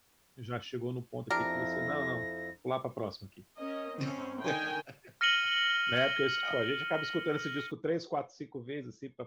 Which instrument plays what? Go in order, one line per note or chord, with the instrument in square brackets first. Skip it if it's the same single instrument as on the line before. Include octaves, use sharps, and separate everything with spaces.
[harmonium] F2 F3 E4 [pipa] D4 G4 A#4 [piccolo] A#6
[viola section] C#4 A#4 D#5
C4 C#4
D3 D#3 G5 G#5
[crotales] F6 A#6 C#7 D#7 F#7 G7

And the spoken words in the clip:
já chegou no ponto aqui que você, não, não, vou pular para a próxima aqui. Uhum. né, porque pô, a gente acaba escutando esse disco três, quatro, cinco vezes assim para